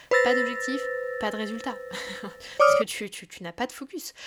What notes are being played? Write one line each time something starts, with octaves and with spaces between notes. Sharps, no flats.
B4 C5 E6 A6 A#6
C#5 D5 D6 D#6 F6